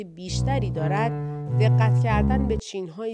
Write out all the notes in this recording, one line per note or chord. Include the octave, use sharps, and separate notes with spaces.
B1
D3
B2
C#2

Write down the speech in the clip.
بیشتری دارد دقت کردن به چینهایی